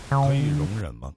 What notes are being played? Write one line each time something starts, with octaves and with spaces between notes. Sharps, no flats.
C#3
D3